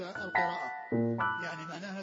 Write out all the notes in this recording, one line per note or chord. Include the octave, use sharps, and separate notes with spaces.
F#6
F5 F#5 A5 B5 A#6 B6
A#2
A5 B5 D6 E6 F#6